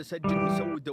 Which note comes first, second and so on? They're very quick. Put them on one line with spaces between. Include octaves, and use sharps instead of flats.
G3 E3 G4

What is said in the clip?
أسجل مسودة